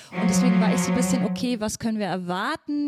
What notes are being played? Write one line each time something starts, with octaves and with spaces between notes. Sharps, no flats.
F3 F#3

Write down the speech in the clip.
und deswegen war ich so ein bisschen, okay, was können wir erwarten?